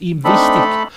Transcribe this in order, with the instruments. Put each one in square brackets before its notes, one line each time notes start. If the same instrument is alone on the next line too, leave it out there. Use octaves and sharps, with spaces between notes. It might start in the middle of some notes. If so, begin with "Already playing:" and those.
[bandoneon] A3 A4 B5 [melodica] C4 D4 D#4